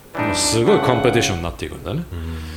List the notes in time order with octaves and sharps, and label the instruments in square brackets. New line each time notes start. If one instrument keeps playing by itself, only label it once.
[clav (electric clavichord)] E3 G3 D#4 [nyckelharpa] D4
[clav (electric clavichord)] E2 A3 D4 [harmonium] C#3 [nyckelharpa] F#5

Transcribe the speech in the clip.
ン。もうすごいコンペティションになっていくんだね、